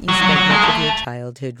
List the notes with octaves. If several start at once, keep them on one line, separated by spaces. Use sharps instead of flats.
F#3
F#3
F#3
G#3
A3